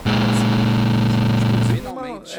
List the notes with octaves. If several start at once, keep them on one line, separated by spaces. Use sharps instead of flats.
A#2 G#3